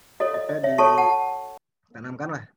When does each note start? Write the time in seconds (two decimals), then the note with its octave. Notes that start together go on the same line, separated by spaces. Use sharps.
0.20 F#4 A4 C#5 D#5
0.34 D#5
0.49 D#5
0.63 C#5 E5
0.78 F#4 A4 C#5 A5 C#6
0.98 F#5 A5